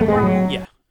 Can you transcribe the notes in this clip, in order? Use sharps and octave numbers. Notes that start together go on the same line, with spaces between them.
A3
G#3
A2
F#3